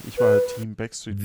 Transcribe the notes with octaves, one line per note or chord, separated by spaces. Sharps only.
B4